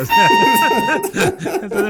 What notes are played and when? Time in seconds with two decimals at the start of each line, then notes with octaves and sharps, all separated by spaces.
0.11 A#5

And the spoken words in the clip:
o sea. Entonces